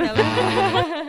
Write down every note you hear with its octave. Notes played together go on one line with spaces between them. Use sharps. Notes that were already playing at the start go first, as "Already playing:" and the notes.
A2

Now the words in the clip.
aquela-